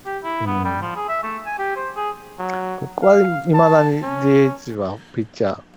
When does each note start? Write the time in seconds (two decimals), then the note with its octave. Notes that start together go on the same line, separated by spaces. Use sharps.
0.06 G4
0.23 E4
0.46 B3
0.65 G3
0.82 F3
0.96 G#4
1.08 E5
1.23 A3
1.46 G#5
1.58 G4
1.76 C5
1.96 G#4
2.39 F#3
3.02 F5
3.54 A5
4.03 C#4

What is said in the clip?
うん。僕は未だに DH はピッチャー